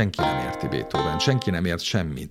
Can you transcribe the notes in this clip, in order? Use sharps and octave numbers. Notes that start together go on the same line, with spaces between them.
D#3 C4 F4
C4 A4